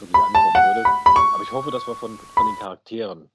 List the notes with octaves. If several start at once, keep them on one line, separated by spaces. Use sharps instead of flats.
B5
A5
F#5
B5
B5
C#6
B5